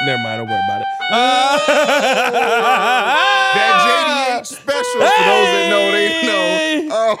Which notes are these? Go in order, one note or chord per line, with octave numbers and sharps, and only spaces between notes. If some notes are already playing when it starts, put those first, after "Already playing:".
Already playing: F#5
G5
F#5
D#5
D5
C5
D5
B4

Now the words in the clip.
Never mind. Don't worry about it. Uh, that JDH special for those that know, they know.